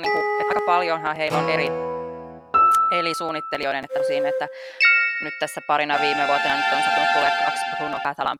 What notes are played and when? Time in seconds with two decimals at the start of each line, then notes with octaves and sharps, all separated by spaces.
0.04 G#4 G#5 B6
1.30 E2 E3 B3 E4 C#5 F5
2.54 E6
3.91 C5
4.81 F6 A#6 C#7 E7
5.92 F5 G5 A5